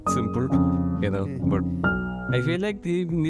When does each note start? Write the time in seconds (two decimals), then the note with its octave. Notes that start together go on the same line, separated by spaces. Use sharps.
0.06 F#1 D#6
0.50 F2 C#3
0.94 F#1
1.39 F2 C#3
1.84 B1 F6
2.29 B2